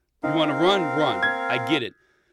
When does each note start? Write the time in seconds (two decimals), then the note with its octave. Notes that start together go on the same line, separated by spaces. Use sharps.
0.23 C4 D#4 A#4 F5
1.23 G#6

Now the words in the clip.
You want to run, run. I get it.